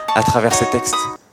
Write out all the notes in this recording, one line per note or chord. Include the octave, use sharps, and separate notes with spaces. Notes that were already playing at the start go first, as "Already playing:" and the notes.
Already playing: D#5
A5 C#6
D#4 F#4 C#5
B5 D#6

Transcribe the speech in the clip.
à travers ces textes,